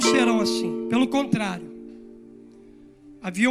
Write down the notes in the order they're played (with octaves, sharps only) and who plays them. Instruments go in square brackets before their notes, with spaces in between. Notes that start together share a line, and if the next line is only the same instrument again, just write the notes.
[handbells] A#3 F4 A4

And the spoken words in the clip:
serão assim. Pelo contrário, havia